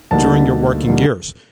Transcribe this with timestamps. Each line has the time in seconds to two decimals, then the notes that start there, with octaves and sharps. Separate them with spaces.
0.11 D2 D3 G3 A#3 D#4 A5
0.87 D3 G3 A#3 D#4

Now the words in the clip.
during your working years.